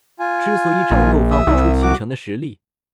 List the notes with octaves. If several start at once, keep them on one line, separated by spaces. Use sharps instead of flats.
F4 G#5
A#1
E5 D#6 E6
C2
F#4 D6